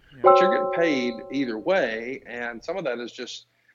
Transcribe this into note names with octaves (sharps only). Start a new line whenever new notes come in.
F#4 C5 C#5 G5 C6 E6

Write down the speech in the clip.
yeah. but you're getting paid either way. And some of that is just,